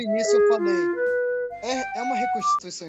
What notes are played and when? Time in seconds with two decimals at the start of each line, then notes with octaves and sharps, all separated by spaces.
0.05 E5
0.27 G#4
0.58 F4
0.95 B4
1.50 F5
1.73 G5
1.95 F#5
2.41 D6